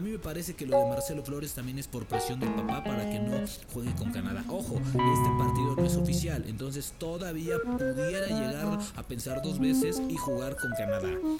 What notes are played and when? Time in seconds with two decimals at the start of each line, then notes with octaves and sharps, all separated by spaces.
0.72 C#5 G#5
2.12 F#4 G4 A#4
2.42 A2 G#3 A#4
2.69 F#4 G5
2.86 G#3
3.32 C#5 D5
3.86 F1 F2 D#3
4.05 A#3 B3
4.75 C3 C#4
4.95 B2 B5
5.13 C#2 G#2 C#3
5.78 D2 B2 E3 F3
7.46 A#4
7.65 B3
7.79 C5
7.96 C5
8.13 D5
8.28 A3
8.59 G#3
9.29 E5
9.44 F#3
9.59 C4
9.82 A4
9.96 C4
10.16 B5
10.28 C#5
10.58 F#6
10.72 E5
10.88 C#5
11.02 F#4
11.23 D#4